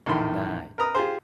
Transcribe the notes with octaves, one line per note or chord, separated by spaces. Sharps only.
A#1 E2 A2 D#3 B5 C6
A#4 B4 A#5 D#6
F4 G4 G#4 C5